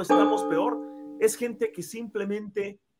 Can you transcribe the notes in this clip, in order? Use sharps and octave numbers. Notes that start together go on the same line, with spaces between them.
D4 A4 C5 G#5 D6 D#6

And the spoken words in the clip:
estamos peor, es gente que simplemente